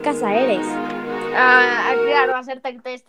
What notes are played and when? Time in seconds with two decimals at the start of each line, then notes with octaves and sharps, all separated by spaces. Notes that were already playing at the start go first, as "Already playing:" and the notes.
Already playing: D#3 G#3 B3
0.31 D#4 F#4
0.69 F4
1.06 D#4 F#4
1.44 F#4 A#4
1.80 F#4 A#4